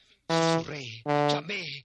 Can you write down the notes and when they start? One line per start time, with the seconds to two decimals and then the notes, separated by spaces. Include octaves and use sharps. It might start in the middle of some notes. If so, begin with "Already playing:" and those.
0.29 E3
1.07 D3